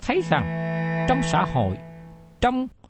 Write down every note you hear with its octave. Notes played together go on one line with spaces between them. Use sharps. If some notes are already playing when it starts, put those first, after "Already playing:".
E3 A3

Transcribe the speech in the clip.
thấy rằng trong xã hội, trong